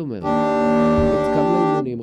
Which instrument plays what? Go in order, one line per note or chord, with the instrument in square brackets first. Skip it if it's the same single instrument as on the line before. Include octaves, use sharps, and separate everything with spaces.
[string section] D#2 [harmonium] D4 G4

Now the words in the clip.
אומרת? קם לאימונים,